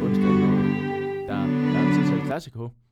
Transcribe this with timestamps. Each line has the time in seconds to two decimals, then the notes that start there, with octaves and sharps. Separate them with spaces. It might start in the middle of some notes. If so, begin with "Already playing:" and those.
Already playing: G2 D3 G3 B3
0.18 F#4
0.55 G4
1.30 D3 F#3 B3 D4
1.66 B4